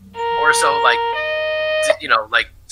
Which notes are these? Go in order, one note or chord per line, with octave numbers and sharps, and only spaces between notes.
A#4
D#5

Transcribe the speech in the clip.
or so like you know like